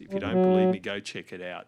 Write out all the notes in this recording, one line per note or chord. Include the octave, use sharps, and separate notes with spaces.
G3
F#2
F#3